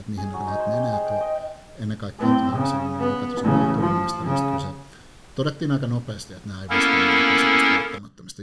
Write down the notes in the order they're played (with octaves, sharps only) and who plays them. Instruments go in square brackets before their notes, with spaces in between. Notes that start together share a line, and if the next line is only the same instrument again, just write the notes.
[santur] G#4
F#3
D#4
C5
G4
G#3
G5
D#5
[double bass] A2 C4
C#3
B3
A1 C#3
F3
C#3
[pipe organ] A#3 B3 C#4 E4 A4 A#4